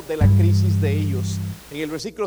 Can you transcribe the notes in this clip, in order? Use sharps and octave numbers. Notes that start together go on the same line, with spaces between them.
G2 E3